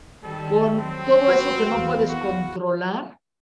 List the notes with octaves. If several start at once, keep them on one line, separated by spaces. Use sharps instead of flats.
D#3 G3 A4
F#3 C4
F#4 B4
E2 F5
F#4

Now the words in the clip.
con todo eso que no puedes controlar